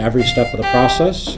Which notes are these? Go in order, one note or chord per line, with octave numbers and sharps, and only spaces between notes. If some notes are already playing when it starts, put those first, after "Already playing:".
F5
G4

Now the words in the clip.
every step of the process.